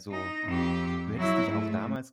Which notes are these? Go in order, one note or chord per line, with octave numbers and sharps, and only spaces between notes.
D#4
F2 G4
F#3 E4
G#2 A3